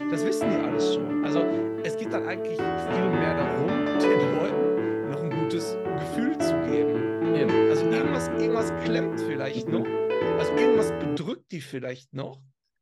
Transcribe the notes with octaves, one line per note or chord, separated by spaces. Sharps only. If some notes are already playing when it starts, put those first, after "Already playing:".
Already playing: D4
A3
D2 E4
D3 F#3 A3
D2
D4
D3 F#3 A3 D4
E4
A2
A3
A2
A3
E2 F#4
B2 F#3 A3
E2
B2 F#3 A3
D2 D5
D5
D3 F#3 A3
B4
D2
D3 F#3 A3
A2
F#3 A3
A2 A4
F#3 A3
E2 F#4
D3 A3
E2 E4
D3 A3
A2
E3 A3
A2 A4
E3 A3
E2
E3 A3
E2
E3 A3
A2
A3
A2
A4
A3
B4
E2 A4
B4
D3 A3
A4
E2
D3